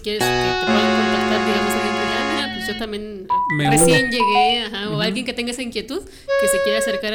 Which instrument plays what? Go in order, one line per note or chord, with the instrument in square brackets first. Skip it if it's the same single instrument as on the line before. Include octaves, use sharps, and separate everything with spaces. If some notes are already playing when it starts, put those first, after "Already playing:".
[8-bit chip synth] B2 D#6 [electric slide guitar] F#4 [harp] G#5
[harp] A2 [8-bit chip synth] F4 G#4 C#5
[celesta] B5
B6
G5
B4
A#6
B5
F#5
F#7
[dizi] C#5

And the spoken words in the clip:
quieres que te puedan contactar, digamos, alguien que diga, ah, mira, pues yo también eh, Me recién uno. llegué, ajá, o alguien que tenga esa inquietud, que se quiera acercar